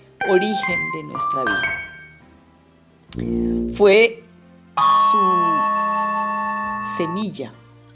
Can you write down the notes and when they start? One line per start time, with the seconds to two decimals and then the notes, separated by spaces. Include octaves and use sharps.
0.21 G5
0.63 C6
1.15 D6
1.47 G6
1.63 C#7
3.15 A#1
4.77 G#3 D#5 G#5 A5 B5 C#6 D#6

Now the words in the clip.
origen de nuestra vida. Fue su semilla